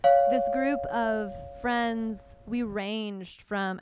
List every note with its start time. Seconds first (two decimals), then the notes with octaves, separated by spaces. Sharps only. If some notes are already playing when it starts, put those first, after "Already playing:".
0.04 C#5 F5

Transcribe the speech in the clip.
this group of friends we ranged from.